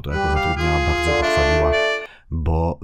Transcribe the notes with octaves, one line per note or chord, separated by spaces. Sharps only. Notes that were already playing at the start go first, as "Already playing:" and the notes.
G3 B4
F5
F4 G#4
D3
A3 D4
D5